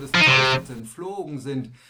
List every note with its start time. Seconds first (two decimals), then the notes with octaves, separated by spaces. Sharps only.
0.15 F3
0.21 D#4
0.27 C3